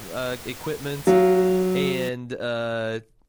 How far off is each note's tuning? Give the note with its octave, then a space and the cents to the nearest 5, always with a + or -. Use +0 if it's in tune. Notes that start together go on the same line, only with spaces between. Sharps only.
F#3 +0 F5 -25